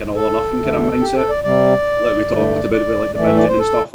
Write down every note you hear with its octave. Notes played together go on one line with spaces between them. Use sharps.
A4
E2 D3 A3
G4
A4
D5
C3 G3 D5
G2 D3 A3
D5
A2 E3 A3 D5
E5
D5
C5
A4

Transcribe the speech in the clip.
an all or nothing kind of mindset. Like we talked about it with like the binging and stuff.